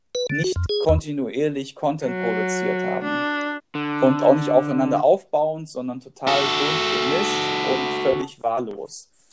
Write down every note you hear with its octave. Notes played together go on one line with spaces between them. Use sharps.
B4
D3
F#4
F2
G#4
E2
F#3
D4
D3
F#4 A4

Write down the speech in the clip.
nicht kontinuierlich Content produziert haben. Und auch nicht aufeinander aufbauend, sondern total bunt gemischt und völlig wahllos.